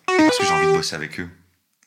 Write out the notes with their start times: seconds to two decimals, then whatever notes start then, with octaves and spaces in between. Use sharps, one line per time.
0.08 F#4
0.19 D#4
0.29 B4
0.40 G4